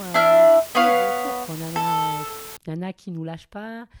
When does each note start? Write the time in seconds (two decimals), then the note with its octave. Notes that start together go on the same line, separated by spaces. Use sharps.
0.14 D4 E4 E5 F6
0.75 B3 B4 C#5 F5
1.76 A4